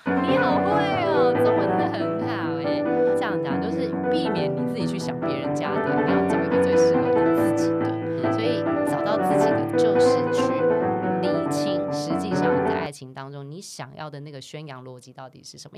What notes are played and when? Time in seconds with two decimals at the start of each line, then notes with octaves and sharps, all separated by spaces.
0.06 F#2 B3 B4
0.16 C4 C5
0.27 D3 C4 C5
0.38 B3 B4
0.49 F#2 D4
0.71 D3 E4
0.92 A2 E4
1.02 G3 G4
1.14 E3 B3 B4
1.35 A2 B3 B4
1.46 A3 A4
1.56 E3 G3 G4
1.67 F#3 F#4
1.78 A2 D4
2.00 E3 E4
2.21 A2
2.43 E3
2.64 G2 D4
2.75 D4
2.85 E3 B3 B4
2.96 B3 B4
3.07 G2
3.29 E3
3.50 F#2
3.71 E3
3.93 F#2
4.03 B3 B4
4.14 E3
4.25 A3 A4
4.36 E2 G3 G4
4.57 B2
4.80 E2
5.00 B2
5.22 G2 E4
5.43 D3 G3 G4
5.65 G2 G3 G4
5.75 A3 A4
5.86 D3 B3 B4
5.97 A3 A4
6.08 F#2 G3 G4
6.29 E3 A3 A4
6.50 F#2 B3 B4
6.72 E3 B3 B4
6.94 A2 C4 C5
7.05 B3 B4
7.15 E3 A3 A4
7.26 E4
7.37 A2 D4
7.58 E3
7.81 A2
8.02 E3
8.23 A2 E4
8.44 E3 D4
8.66 G2 E4
8.76 D4
8.87 D3 D4
8.99 E4
9.09 G2 D4
9.19 F#3 F#4
9.30 D3 G3 G4
9.41 A3 A4
9.51 A2
9.73 E3 B3 B4
9.95 A2 B3 B4
10.05 C4 C5
10.16 E3 B3 B4
10.27 B3 B4
10.37 A2 C4 C5
10.49 C4 C5
10.59 E3 B3 B4
10.70 A3 A4
10.80 A2 F#3 F#4
11.02 E3 F#3 F#4
11.23 G2 D4
11.34 E4
11.46 D3
11.56 D4
11.67 G2
11.88 D3
12.10 F#2 E4
12.31 D3 F#3 F#4
12.42 B4
12.49 A4
12.52 F#2
12.57 G4
12.65 A3 A4